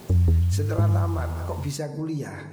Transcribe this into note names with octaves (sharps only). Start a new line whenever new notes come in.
F#2
F2
E2
F2
G2
G#2
G#2
G2
F#2
E2
F2